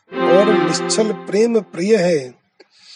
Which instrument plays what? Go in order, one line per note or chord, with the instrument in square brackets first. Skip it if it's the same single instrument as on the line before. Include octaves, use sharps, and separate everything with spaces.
[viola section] F3 C4 G4 C5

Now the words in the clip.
और निश्चल प्रेम प्रिय है।